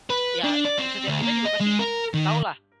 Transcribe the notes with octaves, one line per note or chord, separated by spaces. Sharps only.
B4
D4
D5
C4
D2
A#3
D#5
G#3
A#4
D#3